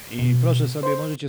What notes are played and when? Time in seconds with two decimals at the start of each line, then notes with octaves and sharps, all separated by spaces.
0.19 B2
0.83 C5